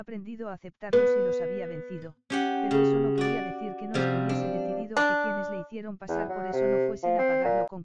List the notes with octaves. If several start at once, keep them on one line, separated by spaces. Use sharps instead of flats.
B3
C#4 G4 F#5
C#3
F#4 D5
C3 F3 G3
D4
D4
E2
F#3
C3
F3
C4
A#2